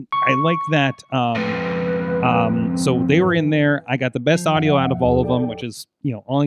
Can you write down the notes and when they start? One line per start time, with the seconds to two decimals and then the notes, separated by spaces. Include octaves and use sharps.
0.12 C#6
1.35 F2 G#2 B4
2.58 C4
3.10 E3
4.35 F3
4.55 F#2 E5 F#5
5.02 D#2 D#4 G#4
5.23 A4 D5 G5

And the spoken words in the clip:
I like that. Um, um, so they were in there. I got the best audio out of all of them, which is you know only